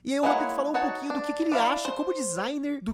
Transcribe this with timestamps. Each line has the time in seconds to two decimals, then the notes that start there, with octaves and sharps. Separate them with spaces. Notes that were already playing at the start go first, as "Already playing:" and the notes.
0.23 G#3 A#3 E4 C#5 F#5
0.74 D#4 F#4 C#5 F#5 A5
1.10 D4
1.52 D4 E4 F5
1.85 C5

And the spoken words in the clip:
E aí o Rodrigo falou um pouquinho do que, que ele acha como designer, do